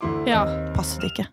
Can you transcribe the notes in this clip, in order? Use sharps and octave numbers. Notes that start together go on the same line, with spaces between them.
D2 A3 E4 C6 D6
D#2 C4 D#5 E6
F6 E7 F7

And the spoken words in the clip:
Ja, Passet ikke.